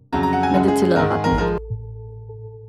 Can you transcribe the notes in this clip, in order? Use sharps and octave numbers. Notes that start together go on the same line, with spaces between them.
F2 C#3 F#3 A#5
A#5
F#5
G#5
F#2 C#3 G#3 F#5
G#4
G#4
G#2 D#3 G#3 A#4
G#4
A#4
F3 G#3 A#4